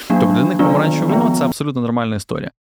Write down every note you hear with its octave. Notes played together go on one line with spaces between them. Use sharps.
F#3 A#3 D4
D#3 F#3 B3 D4 F4
F3 G#3 B3